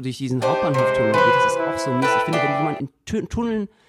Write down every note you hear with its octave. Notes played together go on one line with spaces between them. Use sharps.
D4 D#4 G4 C5
C3 G#3 C5
E3 B4 C5
E4
A4 B4 G5
G#4 D5 E5 G5